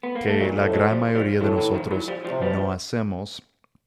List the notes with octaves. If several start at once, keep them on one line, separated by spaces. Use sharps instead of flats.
B3
A#3
A3
A#2 F#3 G#3
G3 A3
G#2
A2
F#3 G#3
F3 G3
F3 G3
A2 E3 F#3
D3 E3
D#3 F3
E3 F#3
F3 G3
F3 G3
C3
B2 F3 G3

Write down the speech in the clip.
que la gran mayoría de nosotros no hacemos